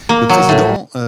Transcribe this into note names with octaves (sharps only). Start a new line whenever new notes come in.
A#3
F#3
A2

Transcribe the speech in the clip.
Le président